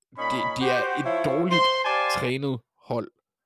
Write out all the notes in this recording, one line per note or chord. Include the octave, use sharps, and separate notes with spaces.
A#2 C#4 D#4 B5
F#4 G4 C5
F3 E4 C#5
C5 C6
G4 C5 D5 F5 G#5 A5